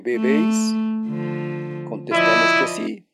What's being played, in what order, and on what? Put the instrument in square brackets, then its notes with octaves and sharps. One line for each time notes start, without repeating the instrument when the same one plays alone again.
[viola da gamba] A3
D3 F3
[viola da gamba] F3 D5 D#5 [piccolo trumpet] E4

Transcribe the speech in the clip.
bebéis? Contestamos que sí,